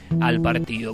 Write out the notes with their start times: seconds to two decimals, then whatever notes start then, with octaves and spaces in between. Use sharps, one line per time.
0.11 E3